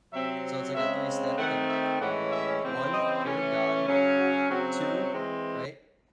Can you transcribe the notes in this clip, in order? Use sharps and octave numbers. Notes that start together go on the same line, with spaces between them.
C3 F#3 C4 E5
C#3 G#3 C4 E5
D#3 A3 C4 F#5
E5
A2 E3 G#3 C#4 F#5
E5
C#3 E3 C4
D#5
E3 A3 C#4
C#3 F#3 C#4
F#4
C#3 F#3 C4 F#4
D#4
E3 G#3 C4